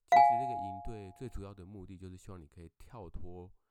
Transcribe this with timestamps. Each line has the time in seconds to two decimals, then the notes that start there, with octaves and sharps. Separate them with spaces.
0.12 F5 G#5